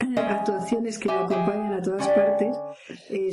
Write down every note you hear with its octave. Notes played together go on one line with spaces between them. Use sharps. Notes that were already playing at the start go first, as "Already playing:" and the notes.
G#3 C#4 D#5 E5
G4 E5 G#5
G#3 G4 G#4 E5
D3 C#4 D5 G5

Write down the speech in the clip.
actuaciones que la acompañan a todas partes. Eh,